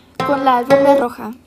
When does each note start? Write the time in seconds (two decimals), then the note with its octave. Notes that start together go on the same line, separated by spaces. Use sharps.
0.20 C4
0.70 C#4